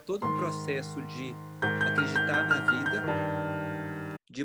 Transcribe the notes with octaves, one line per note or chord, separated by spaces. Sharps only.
G#2 D#3 C6
G#2 D#3 G6
G6
F6
G6
G6
F6
F6
G6
G2 D#3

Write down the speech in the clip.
todo um processo de acreditar na vida, de